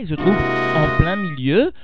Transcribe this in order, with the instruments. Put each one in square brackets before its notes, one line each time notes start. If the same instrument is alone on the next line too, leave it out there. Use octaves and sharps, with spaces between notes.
[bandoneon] C3 G#3 A#3 [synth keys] D4 E4 [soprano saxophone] F#4 [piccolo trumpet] D#5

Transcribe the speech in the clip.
il se trouve en plein milieu